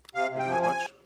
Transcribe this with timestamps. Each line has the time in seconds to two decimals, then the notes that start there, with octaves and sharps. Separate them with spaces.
0.15 C3 F5
0.31 C3
0.39 G5
0.47 F3 G#5
0.63 G#5